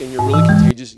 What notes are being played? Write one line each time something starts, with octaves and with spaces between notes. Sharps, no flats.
G#2
E3
G#3